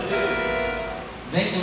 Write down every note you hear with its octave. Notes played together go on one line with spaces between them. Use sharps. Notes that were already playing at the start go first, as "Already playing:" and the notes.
A#3 B3 F4 A#4 B4 E5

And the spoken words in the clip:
a Deus. Vem